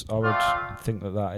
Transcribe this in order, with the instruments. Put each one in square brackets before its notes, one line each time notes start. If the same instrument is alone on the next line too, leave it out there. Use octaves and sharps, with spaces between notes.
[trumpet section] A3 C4 F4 D5 F5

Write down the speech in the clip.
I would think that that